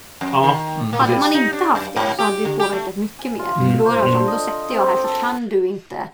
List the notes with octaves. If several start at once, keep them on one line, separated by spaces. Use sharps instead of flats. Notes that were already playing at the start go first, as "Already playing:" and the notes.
F2
D#3
A#3
G3
D#4
D4
F#2
G#2
G4
D3
G4
A3
G#5
F4
C5
D3
D#5
C4
A4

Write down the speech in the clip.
Ja, Mm. Hade Precis. man inte haft det så hade det ju påverkat mycket mer. Mm, För då mm. som, då sätter jag här så kan du inte.